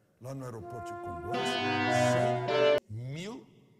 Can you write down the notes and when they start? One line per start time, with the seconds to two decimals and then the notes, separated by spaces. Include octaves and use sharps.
0.59 F4
1.34 C3 B3
1.56 G#2
1.87 B2 F5
2.48 C3 D4 A4